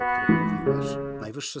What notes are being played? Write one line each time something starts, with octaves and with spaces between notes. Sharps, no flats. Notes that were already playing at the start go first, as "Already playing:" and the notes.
Already playing: B3 F#4 B4 F#5
E3
C#3